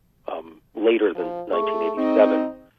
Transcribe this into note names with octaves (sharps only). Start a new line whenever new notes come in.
F3
A3 G#4 C#6
C4 D#4 D#5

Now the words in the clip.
um, later than 1987,